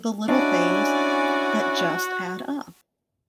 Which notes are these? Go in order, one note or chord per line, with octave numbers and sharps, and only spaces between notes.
C#4 D4 E4 F#4 D5 D#5 G#5 A5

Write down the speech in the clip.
the little things that just add up.